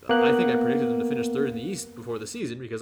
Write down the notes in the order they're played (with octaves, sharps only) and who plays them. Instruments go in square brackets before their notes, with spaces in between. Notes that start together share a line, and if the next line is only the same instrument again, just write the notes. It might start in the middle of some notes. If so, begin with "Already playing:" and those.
[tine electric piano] A#3 B3 F#6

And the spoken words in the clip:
I think I predicted them to finish third in the East before the season because